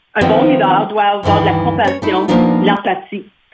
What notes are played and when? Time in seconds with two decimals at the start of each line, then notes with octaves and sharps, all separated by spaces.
0.21 D#3 F3 A3 B3 C4
1.23 D2 G2 D#3 E3
1.85 C#4 C#5
2.02 A3 D#4 E4
2.28 F3 A#3 B3 D4 D#4 F4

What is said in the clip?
Un bon leader doit avoir de la compassion, l'empathie.